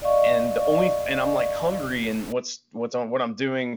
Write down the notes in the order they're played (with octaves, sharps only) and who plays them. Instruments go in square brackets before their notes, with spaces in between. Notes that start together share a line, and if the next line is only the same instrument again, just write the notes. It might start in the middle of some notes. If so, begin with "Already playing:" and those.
[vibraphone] D5 D#5 F5 C#6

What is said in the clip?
and the only th- and I'm like hungry, and what's what's on what I'm doing